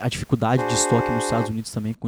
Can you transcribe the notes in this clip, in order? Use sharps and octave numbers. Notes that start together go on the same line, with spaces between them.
D4 F#4 G#4 C5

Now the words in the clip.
a dificuldade de estoque nos Estados Unidos também, com